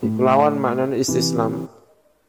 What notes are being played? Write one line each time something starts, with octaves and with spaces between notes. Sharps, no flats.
A2
C3 E3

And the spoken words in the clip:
Iku lawan maknane istislam.